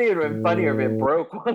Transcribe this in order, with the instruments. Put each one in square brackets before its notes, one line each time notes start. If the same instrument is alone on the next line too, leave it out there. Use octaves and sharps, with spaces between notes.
[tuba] A2